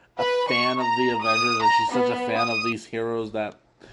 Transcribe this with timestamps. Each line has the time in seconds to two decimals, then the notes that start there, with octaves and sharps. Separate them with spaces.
0.20 B4
0.50 C#6
0.82 A#5
1.24 D#6
1.63 A#5
1.92 B3
2.39 D#6